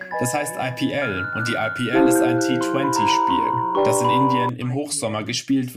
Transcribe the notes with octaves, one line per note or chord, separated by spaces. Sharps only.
G#6
B4 D#5 G#5 B5 A6
F6
F#6
F6
F#6
F6
F#6
F6
F#6
F6
E4 G4 C5 F5 A5 F6
G6
F#6
C6
B5
A#5
B5
C6
D4 G4 B4 D5 G5 C#6
B5